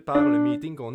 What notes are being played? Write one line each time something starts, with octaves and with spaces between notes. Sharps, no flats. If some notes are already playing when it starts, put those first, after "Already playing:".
D4